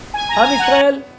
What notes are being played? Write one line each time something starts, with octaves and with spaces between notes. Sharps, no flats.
G#5
A#5
G#5
F#5